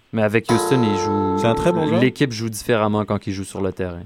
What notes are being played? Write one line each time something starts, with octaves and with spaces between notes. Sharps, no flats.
A#1 G#3 A4 B5